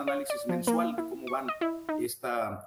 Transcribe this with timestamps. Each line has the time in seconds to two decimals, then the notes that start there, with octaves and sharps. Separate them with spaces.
0.08 C#5
0.30 D5
0.49 F3
0.67 A#3
0.98 E4
1.27 C#6
1.48 D#5
1.61 E4
1.89 D#4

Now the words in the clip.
análisis mensual de cómo van esta